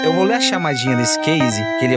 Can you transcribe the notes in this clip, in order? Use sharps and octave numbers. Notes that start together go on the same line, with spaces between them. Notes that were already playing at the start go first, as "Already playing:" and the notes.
Already playing: C4 G5
F#5
D#4
G5
D#4
E4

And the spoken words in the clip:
eu vou ler a chamadinha desse case, que ele